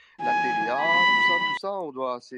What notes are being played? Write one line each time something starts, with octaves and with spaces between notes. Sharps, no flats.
G#5
B5